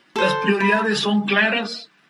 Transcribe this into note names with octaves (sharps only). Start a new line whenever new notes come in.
A4 C5
B5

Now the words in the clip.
Las prioridades son claras,